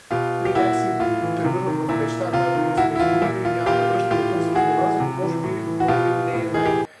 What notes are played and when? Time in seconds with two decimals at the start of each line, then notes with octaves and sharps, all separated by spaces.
0.11 B2 F4 G4
0.45 G4
0.55 A#2 E4 F#4
1.00 A2 F4
1.22 E3
1.45 C3
1.67 D#3
1.89 A#2 E4
2.33 C3 F4
2.55 D#3
2.77 A2 E4 F#4
2.96 E4
3.00 E3 F4
3.22 A#2 E4
3.45 F4
3.66 A#2 F4 G4
4.11 A2 F4 G4
4.33 E3
4.55 A2 F#4 G#4
4.77 E3
5.00 C3
5.22 E3
5.44 A2
5.66 E3
5.80 F#4
5.88 B2 F4 G4
6.33 A2
6.54 E3 G#4
6.65 G4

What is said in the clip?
нали, някакси превърнат в мечта, която ние сме изгубили и нямаме връщане. Тоест разнообразието може би, може би не е най-